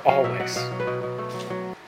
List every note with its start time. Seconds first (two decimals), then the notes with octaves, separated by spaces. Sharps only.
0.08 F#3 F5
0.24 B2 E5
0.40 B2 F#5
0.56 B2 F5
0.72 F#3
0.80 B4
0.87 B2
1.03 B2
1.18 A3
1.34 F#3
1.50 F#3